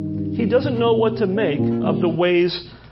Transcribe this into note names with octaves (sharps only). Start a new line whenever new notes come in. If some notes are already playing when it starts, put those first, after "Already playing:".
Already playing: G2 D#3 D#4
G2
G3
B2
A#3
G4
C#4
A#2
G3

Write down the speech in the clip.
He doesn't know what to make of the ways